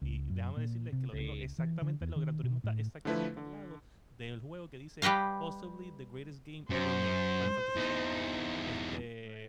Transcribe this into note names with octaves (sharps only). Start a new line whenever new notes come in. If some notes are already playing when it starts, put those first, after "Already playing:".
C#2
F#2
A#2
C3
C#2
E3
D3
E2
D#3
B2
A2
D3 F3 A3 E4 B4
D3
G3 G4 B4 D#5 F5
F#2 C5
E2 D#4